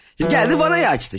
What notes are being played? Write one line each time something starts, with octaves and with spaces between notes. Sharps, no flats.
E3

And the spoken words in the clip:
Şimdi geldi vanayı açtı.